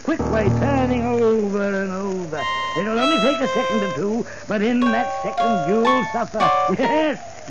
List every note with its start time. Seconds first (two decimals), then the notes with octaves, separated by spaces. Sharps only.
0.19 D#1
0.46 A#2
2.38 A#5 C6
2.98 E5
3.43 C5
4.82 C#5 G5
5.37 C#5 F5
5.85 A5 C#6
6.40 C#5 D5 F#5 C6
6.83 A#4